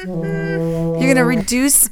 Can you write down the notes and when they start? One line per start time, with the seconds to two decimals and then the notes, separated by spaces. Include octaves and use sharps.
0.03 F#3
0.14 E3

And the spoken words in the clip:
You're going to reduce